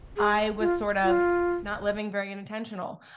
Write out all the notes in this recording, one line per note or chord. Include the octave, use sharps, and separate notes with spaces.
G#4
F4
F4